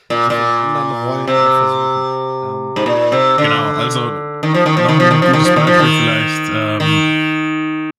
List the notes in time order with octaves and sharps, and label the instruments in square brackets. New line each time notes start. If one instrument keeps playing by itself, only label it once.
[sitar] A#2
A#2
C3
G#2
A#2
C3
D3
D#3
F3
D#3
F3
D#3
F3
D#3
F3
D#3
F3
D#3
F3
D#3
D#3